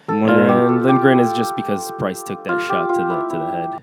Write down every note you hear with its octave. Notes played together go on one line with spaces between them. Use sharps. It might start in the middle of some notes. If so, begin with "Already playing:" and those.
A4
F4
G4
A4
G4
F4
G4
F4
E4
E4